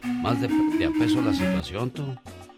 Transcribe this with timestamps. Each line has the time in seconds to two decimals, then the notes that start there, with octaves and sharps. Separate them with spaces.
0.03 B3
0.26 C#4
0.48 D#4
0.71 E4
0.93 D#4
1.06 D#4
1.16 C#4
1.38 F#3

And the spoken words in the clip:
más de, de a peso la situación, tú.